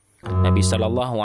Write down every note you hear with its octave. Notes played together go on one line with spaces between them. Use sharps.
F#2